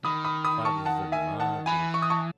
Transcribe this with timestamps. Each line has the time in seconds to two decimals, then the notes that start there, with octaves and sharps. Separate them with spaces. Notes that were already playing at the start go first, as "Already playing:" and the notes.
0.05 D#3 B5 D#6
0.25 B5 D#6
0.44 B5 D#6
0.65 A5 C#6
0.85 F#5 A5
1.12 E5 G#5
1.40 F#5 A5
1.66 E3 G#5 B5
1.94 C#6
2.02 D#6
2.10 A5 C#6